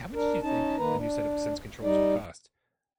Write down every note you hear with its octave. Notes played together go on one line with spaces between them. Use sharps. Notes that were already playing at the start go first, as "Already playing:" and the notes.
D4 A#4
C#4 D#4 A5
D#3 A#3 B4 A#5
D4
G3 D#4 D5